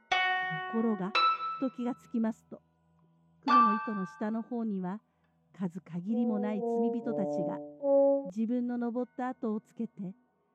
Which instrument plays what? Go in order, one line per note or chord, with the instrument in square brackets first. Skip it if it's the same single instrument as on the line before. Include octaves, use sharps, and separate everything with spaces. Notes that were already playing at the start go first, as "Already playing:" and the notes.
[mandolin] F#4
E6
A5 D6 F#6 G6
[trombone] B3
A#3
D3
C#4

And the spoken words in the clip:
ところが、ふと気がつきますと、雲の糸の下の方には、数限りもない罪人たちが、自分の登った後をつけて、